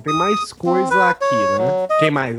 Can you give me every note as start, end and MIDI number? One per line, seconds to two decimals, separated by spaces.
0.08 0.43 87
0.66 0.89 60
0.90 1.12 71
1.21 1.57 73
1.59 1.85 54
1.90 2.07 75